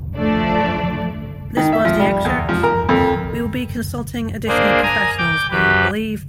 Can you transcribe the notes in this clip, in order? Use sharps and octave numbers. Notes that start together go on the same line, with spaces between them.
F3 A3 D4 D5
D#3
E5
F3
G3
E2
F3
A#4
F2
A#3 D4 G#4 C5
G#5 A#5 D#6
G5 D6 G6
F#2 G4 B4